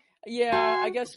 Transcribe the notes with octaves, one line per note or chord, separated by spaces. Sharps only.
F#4 G5 G#5 C6